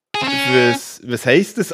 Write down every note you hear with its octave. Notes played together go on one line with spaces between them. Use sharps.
G#4
C4
C#4